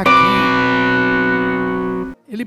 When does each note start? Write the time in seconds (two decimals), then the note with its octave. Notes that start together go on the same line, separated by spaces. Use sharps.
0.06 F#3 C4 F#4 B4 C5 D6